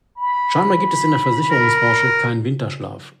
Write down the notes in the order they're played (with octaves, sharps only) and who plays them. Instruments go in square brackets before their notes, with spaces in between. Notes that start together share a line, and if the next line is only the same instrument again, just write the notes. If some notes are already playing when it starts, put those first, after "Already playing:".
[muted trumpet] B5
[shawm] A#4